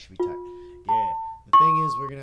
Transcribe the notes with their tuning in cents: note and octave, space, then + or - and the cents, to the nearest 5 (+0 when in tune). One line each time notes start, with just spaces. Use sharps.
F4 +35
A5 +30
C#6 -20